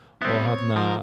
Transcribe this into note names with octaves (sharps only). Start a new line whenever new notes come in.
G3 B3 C4 E4
C#5
F3 A#4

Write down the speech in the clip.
og hérna